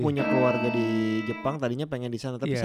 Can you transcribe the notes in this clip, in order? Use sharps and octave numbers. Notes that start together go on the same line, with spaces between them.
A3 A#3 D#4 E4